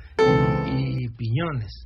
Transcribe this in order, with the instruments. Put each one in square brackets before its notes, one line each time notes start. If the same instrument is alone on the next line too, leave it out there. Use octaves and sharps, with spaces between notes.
[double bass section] C#2 C#3 E3 C4 [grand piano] A4